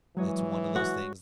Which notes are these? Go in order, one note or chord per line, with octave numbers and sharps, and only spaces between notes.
E3 F#3 G#3 C#5 D#5
F#4